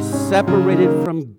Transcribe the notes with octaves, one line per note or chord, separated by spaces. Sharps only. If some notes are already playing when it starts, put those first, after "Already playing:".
Already playing: G#2 C3
C#4
C#3 F#3
D#3
A#3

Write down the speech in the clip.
separated from